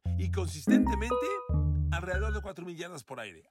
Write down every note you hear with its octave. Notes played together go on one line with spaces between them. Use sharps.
F2
G#3 B3 C4 D#4
C2 A#5
B4 D#6
D#2 D3
C#2 F#6